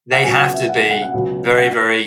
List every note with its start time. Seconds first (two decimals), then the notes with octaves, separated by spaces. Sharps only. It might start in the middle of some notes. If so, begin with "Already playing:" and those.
0.13 F#5
0.24 C#2 B2 F#3 G#5
0.39 F#5
0.54 E5
0.69 F#5
0.80 F#5
0.91 F#5
1.02 F#5
1.14 C#2 B2 F#3
1.58 F#5